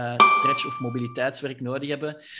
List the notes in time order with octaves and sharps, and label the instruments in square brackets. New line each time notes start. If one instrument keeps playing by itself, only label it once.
[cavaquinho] D6